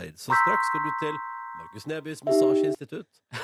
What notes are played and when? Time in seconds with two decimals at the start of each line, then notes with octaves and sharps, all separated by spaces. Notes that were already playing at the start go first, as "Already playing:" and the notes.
0.30 A#5 C6 C#6 E6 G6 B6
2.27 D#4 G4 E5